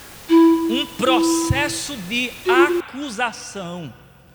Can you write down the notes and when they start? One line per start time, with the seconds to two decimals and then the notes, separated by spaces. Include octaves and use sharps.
0.29 E4
1.05 E4
2.45 F#4
2.56 F4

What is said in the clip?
um processo de acusação.